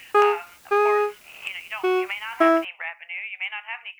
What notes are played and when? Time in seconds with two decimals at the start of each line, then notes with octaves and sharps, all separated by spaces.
0.14 G#4
0.71 G#4
1.83 F#4
2.40 E4